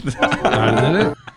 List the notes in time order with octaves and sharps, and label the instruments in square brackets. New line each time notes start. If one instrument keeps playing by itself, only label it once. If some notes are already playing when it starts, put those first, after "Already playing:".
[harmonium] D4 C5 F#5
G#2 C3 A3 F#4
D3 D#3 G3 D4 F4
C3 G#3 A3 C4 A4 F5
D3 F3 D4 D#4 A4 A#4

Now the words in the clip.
Er det det, eller?